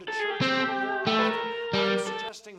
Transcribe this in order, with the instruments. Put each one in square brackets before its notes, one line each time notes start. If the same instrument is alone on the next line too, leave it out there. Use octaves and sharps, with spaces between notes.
[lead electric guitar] A4
G#4
G4
[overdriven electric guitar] C4
[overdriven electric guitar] A3 [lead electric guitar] G4
[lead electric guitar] B4
A#4
[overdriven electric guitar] G3
[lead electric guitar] A4